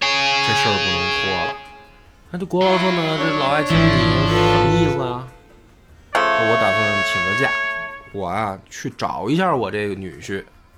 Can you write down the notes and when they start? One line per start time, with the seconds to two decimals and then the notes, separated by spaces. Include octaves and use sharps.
0.02 G#4 C#5
2.61 F#3 E4 F4
3.17 D4 C#5
3.70 G#1 E3 F3 E4
4.27 F4 A4 B4
6.15 C#3 F3 A3 C#5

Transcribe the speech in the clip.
这事儿不能拖了。那这国王说呢，这老爱卿你什么意思啊？说我打算请个假，我啊去找一下我这个女婿，